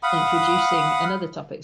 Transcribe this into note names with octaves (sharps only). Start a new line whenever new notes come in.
F5 F#5 B5 D#6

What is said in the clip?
introducing another topic.